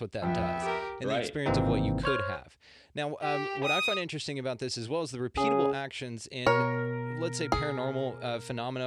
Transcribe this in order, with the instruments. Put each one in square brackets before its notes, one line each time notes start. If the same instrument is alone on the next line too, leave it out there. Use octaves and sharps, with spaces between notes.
[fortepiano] F2 [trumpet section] B3 E5 [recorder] G5
[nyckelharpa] G4 A#4
[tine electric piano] G#1 C3 E3 A#3 C4 D#4
C5 C#5 F6
[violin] G4
D#6
[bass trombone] C#3 [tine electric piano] G#4
[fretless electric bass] B2 [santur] A#4 [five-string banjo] C#5
[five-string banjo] G#4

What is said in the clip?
what that mm-hmm. does. And right. the experience of what you could have. Now, um, what I find interesting about this as well is the repeatable actions in let's say paranormal uh, phenomena